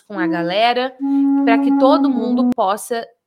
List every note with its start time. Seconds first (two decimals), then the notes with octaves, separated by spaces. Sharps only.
0.16 E4
1.00 C#4
2.14 A3
2.29 B3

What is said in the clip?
com a galera, para que todo mundo possa